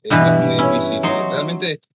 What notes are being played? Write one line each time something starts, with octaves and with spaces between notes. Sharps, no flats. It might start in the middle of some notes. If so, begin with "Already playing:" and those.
G2 B2 E3 B4
C#4 E4
F#3 D#4 C6